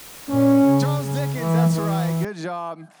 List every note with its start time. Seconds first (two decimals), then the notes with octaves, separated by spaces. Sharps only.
0.29 A#2 C#4
0.65 C#3
1.01 C#3
1.37 E3
1.73 E3